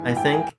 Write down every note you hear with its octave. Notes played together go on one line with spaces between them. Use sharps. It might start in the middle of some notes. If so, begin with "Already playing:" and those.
Already playing: G2 E3 G#3 G#5
G5
G#5